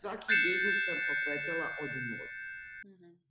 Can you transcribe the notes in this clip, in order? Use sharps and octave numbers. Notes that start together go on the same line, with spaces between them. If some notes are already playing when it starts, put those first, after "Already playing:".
F#6 G6 A6 C7 C#7 E7